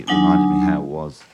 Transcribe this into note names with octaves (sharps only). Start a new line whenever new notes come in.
F#3 D4 D#4 G#5